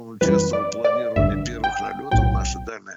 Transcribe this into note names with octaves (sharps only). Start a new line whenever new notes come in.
F#2 E3 G3 B4
D5
D5
A1 G2 D3 E5
G5
B1 A2 F#3 G5